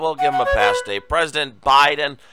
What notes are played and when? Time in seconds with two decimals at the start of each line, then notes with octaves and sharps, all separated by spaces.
0.19 F#5
0.32 F#5
0.45 C#5
0.59 B4